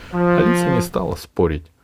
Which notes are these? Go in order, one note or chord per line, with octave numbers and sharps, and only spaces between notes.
F3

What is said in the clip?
Алиса не стала спорить.